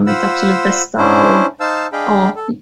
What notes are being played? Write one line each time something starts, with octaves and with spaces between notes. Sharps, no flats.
F4 C5 F#5 B5 E6
C#4 D4 E4 C5
D#4 C5 F5 A5 E6
D4 G#4 D#5 F5 G5 B5
A4